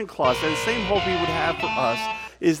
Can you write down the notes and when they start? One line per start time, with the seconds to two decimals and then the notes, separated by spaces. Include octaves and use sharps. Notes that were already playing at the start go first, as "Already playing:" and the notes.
0.25 A#4 C5
0.96 F#4 F5
1.60 E5 A5